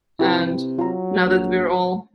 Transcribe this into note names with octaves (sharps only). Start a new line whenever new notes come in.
C3 E4 G4 B4
F#3 F4 A#5
A#1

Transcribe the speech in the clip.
And now that we're all